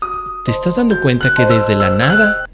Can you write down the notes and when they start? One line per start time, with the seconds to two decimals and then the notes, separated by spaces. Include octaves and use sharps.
0.02 F#4 D#6
0.47 C5 D#5 A5 C6
0.91 F#4 G6
1.21 F#6
1.36 C5 D#5 A5 C6
1.50 E6
1.80 C5 E6
2.02 E6
2.10 F#6
2.24 D#5 G5